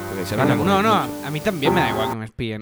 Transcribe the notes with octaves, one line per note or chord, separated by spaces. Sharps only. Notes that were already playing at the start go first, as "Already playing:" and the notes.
Already playing: G2 F3
D3 G3 D4
E2 C3 F3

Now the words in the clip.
Porque se van a aburrir No, no, mucho. a mí también me da igual que me espíen.